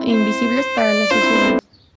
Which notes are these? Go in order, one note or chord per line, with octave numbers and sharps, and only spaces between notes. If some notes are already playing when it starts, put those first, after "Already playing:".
Already playing: C4 E4
C5
D5
D4 F4 C5
C4 E4
B3 D4
A3 C4